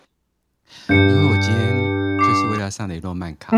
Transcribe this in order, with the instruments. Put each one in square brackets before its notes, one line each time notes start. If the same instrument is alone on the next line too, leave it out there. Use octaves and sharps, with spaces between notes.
[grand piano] G2 [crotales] G6 C#7
[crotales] D6 C7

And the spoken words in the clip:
因为我今天就是为了上雷诺曼卡。